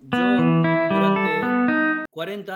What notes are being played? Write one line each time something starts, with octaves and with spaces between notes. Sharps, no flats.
B3
E3
E4
G3
A4
B3
D#4